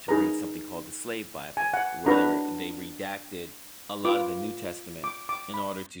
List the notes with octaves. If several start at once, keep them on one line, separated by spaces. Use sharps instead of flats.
D#4 G#4 B4 A#5
G#5
F#5
D4 F#4 B4 A#5
F4 B4 D6
D6
D6
B5